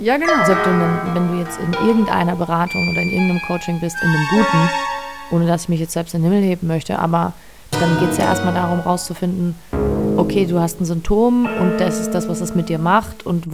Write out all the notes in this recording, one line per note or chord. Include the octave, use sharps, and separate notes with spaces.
D#5 D6 E6 G#6 B6
A2 G#3 F#4
A#3
A2
A#4 G5 B5
D7
G#5
A5 A#5 C#6 G6
C#4
F#2 D3 D#4 B4
G2 A#3 E4
C#4 F#5
G#1 C#2
A3 A4 A#4 D#5 A5